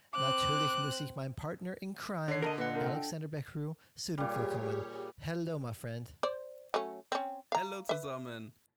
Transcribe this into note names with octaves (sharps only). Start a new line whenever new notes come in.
C4 D6 F#6
D3 C#5 C7
A#4 D#5 A5
A#2 F4 B4 D#5 F#5
D4 A4 A#4
G5
A#2 G3 G4 G#4 C#5
C5 D5
F#3 A3 C#4
C4 C#4
F5 A#5
B4 E5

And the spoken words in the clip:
natürlich muss ich meinen Partner in Crime, Alexander Beckru, zurückwillkommen. Hello, my friend. Hello zusammen.